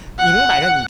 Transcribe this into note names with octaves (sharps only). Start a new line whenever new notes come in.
F#5